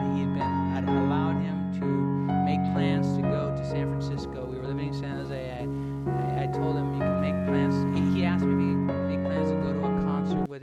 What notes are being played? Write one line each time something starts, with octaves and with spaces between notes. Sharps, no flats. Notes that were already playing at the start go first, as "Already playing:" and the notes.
Already playing: F#2 C#3 D#5 G#5
F#2 A#5
C#3 G#5
F#2
C#3
F#2 F#5
C#3 C#5
C#2 D#5
C#3 A#4
C#2 G#4
C#3
C#2
C#3
C#2 F#4
C#3 A#4
F#2 D#5
C#3
F#2
C#3
F#2 C#5
C#5
D#3 A#4
F#2 G#4
D#3 F#4